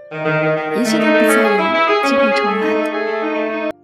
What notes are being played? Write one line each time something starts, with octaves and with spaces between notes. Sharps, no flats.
D#3
D#3
D#3
D#3
D#3
A3
D#4
A3
C#4
G#4
E4
E4
G#4
C#4
C#4
G#4
A3
D#4
A3
G#4
A3
D#4
A3
D#4